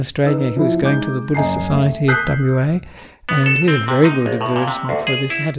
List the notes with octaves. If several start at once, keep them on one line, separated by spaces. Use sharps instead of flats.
D#4 B4 E6
F3 E4
G#3 D#4 D6 G6
F#1 D#5 G#5 A#5 C7
A3
D#6 E6 F#6 G6 B6 C7
B3
A4
C4
C3
D#4
A#1
A2
A#2
C3
D2
G#4
E4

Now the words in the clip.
Australia who was going to the Buddhist Society of WA, and he's a very good advertisement for this. Had